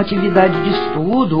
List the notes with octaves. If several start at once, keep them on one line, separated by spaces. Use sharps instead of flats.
F4
F4 G4
F4 G4
F#4 G#4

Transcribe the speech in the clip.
atividade de estudo